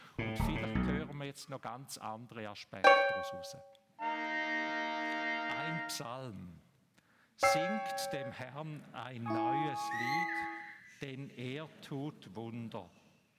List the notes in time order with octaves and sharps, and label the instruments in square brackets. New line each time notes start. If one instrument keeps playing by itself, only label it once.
[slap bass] A2
D1
A2
B1
[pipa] C#5 G5
[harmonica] D#4 F5 A#5
[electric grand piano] C#5 G5 E6 C7
[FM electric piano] E4 C#6 D#6 [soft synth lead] G#5